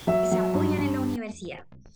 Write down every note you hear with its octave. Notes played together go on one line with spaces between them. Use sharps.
F#3 E5
F#3
G2
G2